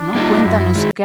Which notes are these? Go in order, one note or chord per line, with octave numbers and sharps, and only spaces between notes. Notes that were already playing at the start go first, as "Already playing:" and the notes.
Already playing: D4
G3 A#3 D#4 G4
F#2 E4
D#3 G#3